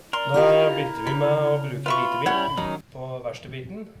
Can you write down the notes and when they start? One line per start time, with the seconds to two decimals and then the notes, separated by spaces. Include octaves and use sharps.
0.13 A#4 D5 C6
0.34 E4 F4 G4 F5
1.07 C#3 B5
1.86 F4 B4 E5 B5 C#6
2.26 G3 C#4 E4 C#5 F#5
2.57 D#3 F#3 C#4 D#4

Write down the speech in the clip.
da begynte vi med å bruke elitebil Mm. på verkstedbiten.